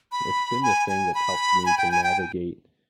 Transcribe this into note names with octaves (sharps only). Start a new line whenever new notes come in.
B5
G#5
G#5
B5
G#5
G5
G#5
G5